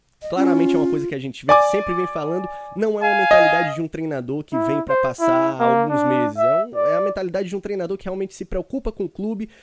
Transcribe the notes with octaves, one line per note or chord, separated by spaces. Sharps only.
D#5
C#4 F4
D5 G#5 D6
F5 G#5
D#5
E4
C5
E4
A#3
D4
E5
D5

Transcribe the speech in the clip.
Claramente é uma coisa que a gente vem, sempre vem falando, não é uma mentalidade de um treinador que vem para passar alguns meses. É, um, é a mentalidade de um treinador que realmente se preocupa com o clube,